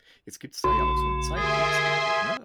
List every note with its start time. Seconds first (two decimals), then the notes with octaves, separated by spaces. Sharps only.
0.64 A#1 C#3 A3 F#4
1.37 D3 G4 G#4 A#4 E5 G#5 C6